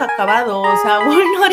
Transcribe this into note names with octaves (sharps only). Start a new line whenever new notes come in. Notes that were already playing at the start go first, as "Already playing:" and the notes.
Already playing: A#4
G#5
B5
G#4 A#5
B5
D6
B5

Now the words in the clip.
acabado, o sea, we're not